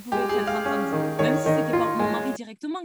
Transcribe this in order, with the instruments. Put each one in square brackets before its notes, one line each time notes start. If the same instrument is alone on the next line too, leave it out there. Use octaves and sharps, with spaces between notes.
[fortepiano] G#3 [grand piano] G4
[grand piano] G#4
[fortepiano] G#3
[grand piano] F5
[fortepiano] C#4
D#3
[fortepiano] D#3 [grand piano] C#5
[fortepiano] D#3 [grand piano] D#5
[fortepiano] F4
G#3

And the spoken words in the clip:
pouvait être entendu. Même si c'était pas mon mari directement